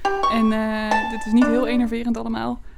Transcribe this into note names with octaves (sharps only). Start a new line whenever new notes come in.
G4
C#6
A5
D4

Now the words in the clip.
En eh, dit is niet heel enerverend allemaal.